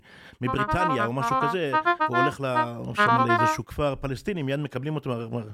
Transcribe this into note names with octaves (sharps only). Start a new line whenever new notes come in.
C4
G#3
D#4
D#4
C4
G#3
A#3
C4
A#3
D#4
F4
D#4
F4
D#4
G#3
A#3
C4
F4
D#4